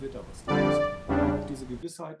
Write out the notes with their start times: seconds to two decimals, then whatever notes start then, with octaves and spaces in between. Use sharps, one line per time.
0.47 F2 D3 G3 D5
1.08 E2 C#3 G3 D4